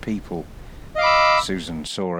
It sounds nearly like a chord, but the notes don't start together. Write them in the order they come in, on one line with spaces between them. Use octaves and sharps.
D#5 F5 D6 B5 E6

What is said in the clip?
people. Susan saw